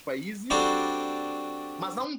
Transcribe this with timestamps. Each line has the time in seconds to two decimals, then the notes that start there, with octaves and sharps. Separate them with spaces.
0.50 G3 C4 D4 F#4 A4 C5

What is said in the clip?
países, mas há um